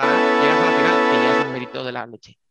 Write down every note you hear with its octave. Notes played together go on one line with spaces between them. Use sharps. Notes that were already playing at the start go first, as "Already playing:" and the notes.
B3 C#4 E4 A4